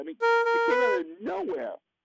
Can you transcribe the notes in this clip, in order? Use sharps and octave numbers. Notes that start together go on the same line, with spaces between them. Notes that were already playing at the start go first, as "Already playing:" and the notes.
A#4
A#4
B4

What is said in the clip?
I mean, it came out of nowhere.